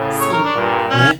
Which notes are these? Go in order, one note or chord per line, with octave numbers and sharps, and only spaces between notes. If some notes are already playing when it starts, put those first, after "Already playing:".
Already playing: A2 C#3
C#5
A#4
D4
G2 A#2
C#4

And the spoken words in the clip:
Sim. Né?